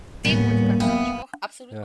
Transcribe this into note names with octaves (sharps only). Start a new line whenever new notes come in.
D#1 A1 G3 A#3 B3 C#4
B3 E5 F5 G5